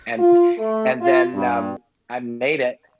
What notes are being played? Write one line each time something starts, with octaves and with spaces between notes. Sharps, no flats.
F4
A3
F4
G2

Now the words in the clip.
And and then um, I made it